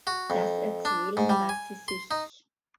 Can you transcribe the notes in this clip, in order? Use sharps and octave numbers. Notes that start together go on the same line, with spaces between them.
F#4
F2
D4
G#2
G3
G#5
C6
D#4